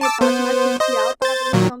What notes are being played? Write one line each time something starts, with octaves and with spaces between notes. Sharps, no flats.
A5 D6 E6
B3 C5
C5 D#5
C5 A6
A#2 D#3 F#3